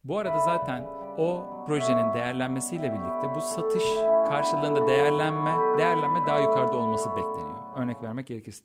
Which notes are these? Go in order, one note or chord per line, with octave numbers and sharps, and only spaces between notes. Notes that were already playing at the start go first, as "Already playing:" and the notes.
E5
C#3 B4 D5
G3
C#3
G3
B2
F#3
B2 C#5 E5
F#3
B2
G3
B2 E5 G5
C#5 E5
G3
B4 D5
G3 C#5 E5
A2 A4 C#5
A2 G4 B4
E4 G4
E3
C#4 E4
C#3 B3 D4
G4 B4
F#3
A4
C#3 B4
F#4 A4
F#3
B2 C#5
B4
F#3 A4
G4 B4
B2 G4 B4
F#3 B4 D5
A2 C#5 E5
G3 D5 F#5
A2 B4 D5
G3 A4 C#5
C#3
F#3
C#3